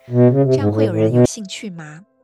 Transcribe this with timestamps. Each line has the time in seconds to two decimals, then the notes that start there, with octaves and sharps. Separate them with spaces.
0.10 B2
0.30 C#3
0.43 C3
0.57 G#2
0.65 A#2
0.70 A2
0.88 A2
1.09 B2